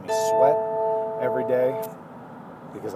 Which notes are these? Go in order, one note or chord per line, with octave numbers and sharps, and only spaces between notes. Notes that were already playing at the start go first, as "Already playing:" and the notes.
A4 E5 A5